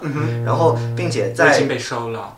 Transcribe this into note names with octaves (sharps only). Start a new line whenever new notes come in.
A#2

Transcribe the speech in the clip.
嗯哼，然后，并且在已经被收了。